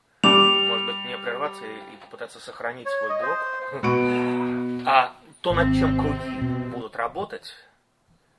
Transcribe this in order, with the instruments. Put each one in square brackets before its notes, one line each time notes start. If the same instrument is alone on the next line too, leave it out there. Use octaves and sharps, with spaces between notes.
[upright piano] G3 D6 [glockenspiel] F7
[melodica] C#5
D#5
C5
[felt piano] B2 B3 F#4 C#6 D7
[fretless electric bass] G#1 [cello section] C3 C4
[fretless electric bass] B2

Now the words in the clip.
Может быть, мне прерваться и попытаться сохранить свой блог. А то, над чем круги будут работать,